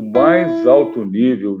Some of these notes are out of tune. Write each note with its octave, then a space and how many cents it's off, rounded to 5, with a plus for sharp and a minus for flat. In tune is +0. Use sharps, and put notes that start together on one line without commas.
E4 +10